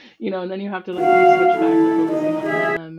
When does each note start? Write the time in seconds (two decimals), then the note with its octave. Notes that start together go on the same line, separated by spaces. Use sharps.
0.96 F#4 F5
1.54 E4 A4
2.11 D#4 D#5
2.46 G#4 E5